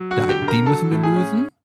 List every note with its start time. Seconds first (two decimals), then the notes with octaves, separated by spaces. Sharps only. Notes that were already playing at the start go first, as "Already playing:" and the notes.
Already playing: F#3
0.11 F#4 F#5
0.17 D3
0.29 G4 G5
0.42 D3
0.48 A#4 A#5
0.66 F#3 A4 A5
0.91 A2
1.03 G#4 G#5
1.16 C#4